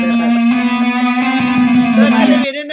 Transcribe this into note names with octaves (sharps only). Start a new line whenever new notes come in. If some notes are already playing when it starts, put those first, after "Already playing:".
Already playing: A#3
B3
C4
B3
B3
A#3
B3
A#3
A3
A#3
B3
C4
B3